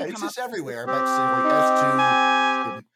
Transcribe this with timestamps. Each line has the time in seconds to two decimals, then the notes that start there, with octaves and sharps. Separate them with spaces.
0.87 C4 G4
1.44 D#4
1.99 G#5